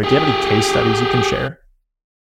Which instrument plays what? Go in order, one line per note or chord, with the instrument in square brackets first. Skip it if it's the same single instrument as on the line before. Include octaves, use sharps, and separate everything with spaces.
[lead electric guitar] G4 G#4